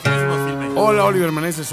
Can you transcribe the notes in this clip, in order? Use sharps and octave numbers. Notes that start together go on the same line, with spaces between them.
C#3